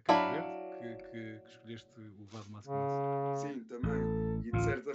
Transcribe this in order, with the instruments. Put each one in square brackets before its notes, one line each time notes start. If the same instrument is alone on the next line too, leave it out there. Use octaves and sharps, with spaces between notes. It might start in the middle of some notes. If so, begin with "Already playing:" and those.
[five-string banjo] F#3 D4 E4 F5 B5
[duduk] C#3
[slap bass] A1 [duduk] A4
[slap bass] A1 D2 A2 [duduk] F4